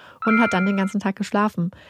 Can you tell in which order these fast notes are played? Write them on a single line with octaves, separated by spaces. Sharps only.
E6 F6 D7 C7